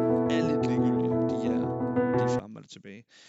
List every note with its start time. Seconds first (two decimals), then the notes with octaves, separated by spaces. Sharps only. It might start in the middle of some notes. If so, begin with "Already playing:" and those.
Already playing: B2 E4 A4
0.10 B3
0.26 E4
0.44 A4
0.61 B2
0.77 B2
0.94 A4
1.11 E4
1.29 B2
1.45 B3
1.63 B2
1.80 B3
1.96 B3
2.14 B2